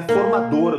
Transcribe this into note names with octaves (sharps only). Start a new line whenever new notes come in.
A#3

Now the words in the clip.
é formadora